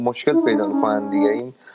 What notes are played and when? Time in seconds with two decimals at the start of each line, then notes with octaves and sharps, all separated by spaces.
0.31 E4
0.42 D#4
0.51 D4
0.60 D#4
0.71 C#4
1.11 D4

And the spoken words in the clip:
مشکل پیدا می‌کنن دیگه. این